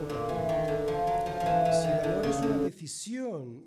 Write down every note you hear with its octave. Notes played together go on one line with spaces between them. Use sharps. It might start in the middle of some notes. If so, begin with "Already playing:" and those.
Already playing: D3
A#2
E3
D#3
D3
F3
F#3
F3
F3
E3
E3
D#3
D3
C#3
D3